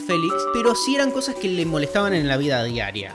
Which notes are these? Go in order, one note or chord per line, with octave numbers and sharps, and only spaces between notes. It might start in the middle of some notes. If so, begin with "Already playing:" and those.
Already playing: D4
D6
G4 C#5 E6
D6
F#4 B5
C#5
F#4
C#5
D4